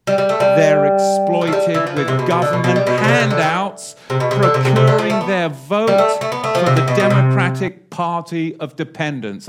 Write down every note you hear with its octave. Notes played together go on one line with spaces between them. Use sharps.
G3
G3
A3
G3
F3
A3
G3
E3
F3
E3
C3
B2
B2
D3
B2
B2
G3
B2
B2
C3
D3
C3
D3
E3
C3
B2
C3
D3
C3
C3
C3
D3
F3
A3
B3
G3
A3
A3
B3
A3
F3
C3
C3
B2
B2
C3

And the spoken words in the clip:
they're exploited with government handouts, procuring their vote for the Democratic Party of Dependence.